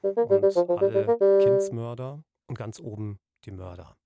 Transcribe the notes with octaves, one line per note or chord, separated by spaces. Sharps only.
G3
A#3
G3
G3
F3
F3
G3
G3
A#3
G3